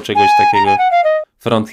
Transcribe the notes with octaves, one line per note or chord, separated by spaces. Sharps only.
G#5
A#5
G#5
F#5
F5
D#5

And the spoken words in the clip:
czegoś takiego, front